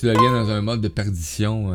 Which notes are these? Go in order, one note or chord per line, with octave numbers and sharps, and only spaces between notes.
B4 C6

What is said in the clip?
tu deviens dans un mode de perdition.